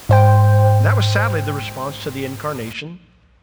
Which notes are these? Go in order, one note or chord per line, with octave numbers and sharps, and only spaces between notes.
G#2 C5 G5